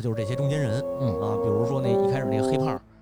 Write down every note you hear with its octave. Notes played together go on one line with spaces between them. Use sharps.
F2 C#5
A#3
G3
C3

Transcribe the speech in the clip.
就是这些中间人嗯啊，比如说那一开始那个黑胖，